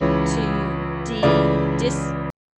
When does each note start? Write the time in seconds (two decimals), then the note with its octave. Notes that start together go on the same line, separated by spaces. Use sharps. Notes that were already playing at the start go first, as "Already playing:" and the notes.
Already playing: C#2 C#3 E3 C#5
1.23 C#2 C#3 E3 D5